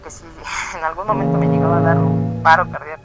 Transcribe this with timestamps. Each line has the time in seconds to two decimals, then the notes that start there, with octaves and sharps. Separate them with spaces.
1.10 A2 C#3 E3 A#3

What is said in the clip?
que si en algún momento me llegaba a dar un paro cardíaco